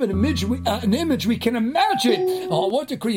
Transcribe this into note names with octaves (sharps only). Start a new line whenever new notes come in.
F2
G5
F#4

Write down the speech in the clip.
an image, uh, an image we can imagine. Uh, what decree?